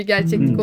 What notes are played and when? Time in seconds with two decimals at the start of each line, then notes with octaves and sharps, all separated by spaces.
0.18 E3
0.35 A3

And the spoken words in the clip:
gerçeklik Hı.